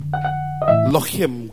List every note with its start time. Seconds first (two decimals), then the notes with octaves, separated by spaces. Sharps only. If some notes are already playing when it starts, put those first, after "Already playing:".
Already playing: F2 D3
0.14 F#5
0.25 F#5
0.62 D#5
0.68 A2 E3 E5